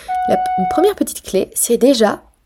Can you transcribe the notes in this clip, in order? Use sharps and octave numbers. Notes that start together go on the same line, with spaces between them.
F#5